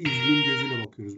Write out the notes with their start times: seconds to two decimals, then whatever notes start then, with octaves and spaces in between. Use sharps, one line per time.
0.06 A#4